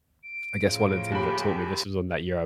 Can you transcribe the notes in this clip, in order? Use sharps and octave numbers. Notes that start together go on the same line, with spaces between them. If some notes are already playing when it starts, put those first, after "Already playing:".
D7
A2 C#3 F3
D#2 G4 G#4 B5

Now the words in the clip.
I guess one of the things that taught me this was on that year I